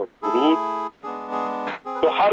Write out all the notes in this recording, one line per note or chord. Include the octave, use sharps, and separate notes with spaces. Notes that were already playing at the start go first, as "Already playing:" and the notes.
A3 E4 G#4 A4
G#3 B3 D4 G#4
G#4
C4 G#4
B4
C5